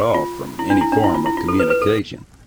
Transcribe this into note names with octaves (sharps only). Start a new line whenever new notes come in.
F4
E4
D4
E4
D4
E4
F4
E4
F4
A4
B4
B4
A4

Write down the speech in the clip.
off from any form of communication.